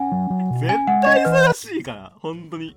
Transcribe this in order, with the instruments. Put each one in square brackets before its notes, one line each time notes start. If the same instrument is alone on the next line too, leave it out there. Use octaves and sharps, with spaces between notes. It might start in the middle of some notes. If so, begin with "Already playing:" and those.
Already playing: [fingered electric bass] C#4 [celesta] F#5 G#5
[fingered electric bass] F#3
F#3
B2
[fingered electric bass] C#4 [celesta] G#5
[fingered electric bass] G#3 [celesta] F#5
[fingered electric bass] C#4 [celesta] D#5
[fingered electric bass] E3 [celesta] B4